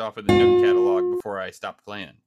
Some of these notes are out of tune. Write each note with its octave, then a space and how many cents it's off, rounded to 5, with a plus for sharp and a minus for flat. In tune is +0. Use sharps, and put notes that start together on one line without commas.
F4 +45